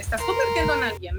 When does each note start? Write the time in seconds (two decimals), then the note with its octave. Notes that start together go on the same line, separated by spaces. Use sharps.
0.20 A#4 C6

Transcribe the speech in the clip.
estás convirtiendo en alguien